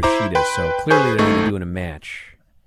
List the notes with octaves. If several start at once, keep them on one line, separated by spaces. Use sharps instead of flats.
E4 C5 E5 A#5 D6
B4 G5 B5 C6
G#4 B4 C5 G#5 C#6 G6
G#1 C#2 A3 D#4 C#6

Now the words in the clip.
Shida, so clearly they're going to be doing a match.